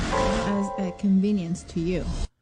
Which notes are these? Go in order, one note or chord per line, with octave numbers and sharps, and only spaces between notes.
A4 C5 C#5 G5 B5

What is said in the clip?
as a convenience to you.